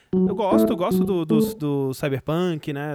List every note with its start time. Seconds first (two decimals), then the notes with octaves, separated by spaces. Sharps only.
0.13 F#3
0.51 A3 E4
0.91 F#3
1.30 A3